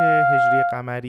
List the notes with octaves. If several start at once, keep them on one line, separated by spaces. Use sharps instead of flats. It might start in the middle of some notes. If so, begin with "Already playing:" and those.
Already playing: F5